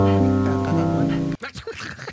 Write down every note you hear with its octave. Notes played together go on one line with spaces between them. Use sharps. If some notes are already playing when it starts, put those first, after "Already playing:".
Already playing: G2
C4
G3
E3
C#3